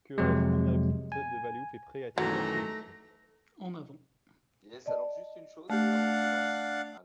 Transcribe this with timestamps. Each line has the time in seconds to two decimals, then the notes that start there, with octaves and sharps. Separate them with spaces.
0.18 F2 C3 F#3 G#3
1.12 G#5
2.18 F#2 D#3 E3 F#3 A3 A#5
4.86 D5 D#5 A5
5.70 A3 D4 G4 F5 F#5